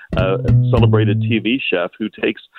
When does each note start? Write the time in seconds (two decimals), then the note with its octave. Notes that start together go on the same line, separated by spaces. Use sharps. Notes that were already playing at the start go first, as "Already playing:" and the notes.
0.13 D#3
0.18 C3
0.48 B2
0.77 A2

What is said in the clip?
a celebrated TV chef who takes